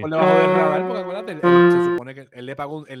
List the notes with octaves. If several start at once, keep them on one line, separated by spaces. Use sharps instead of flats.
F#3
F3